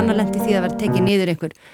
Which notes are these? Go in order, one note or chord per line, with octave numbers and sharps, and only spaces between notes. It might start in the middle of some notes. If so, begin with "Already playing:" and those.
Already playing: G3 A#3
A#3
B2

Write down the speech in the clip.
annar lendi því að vera tekið niður einhver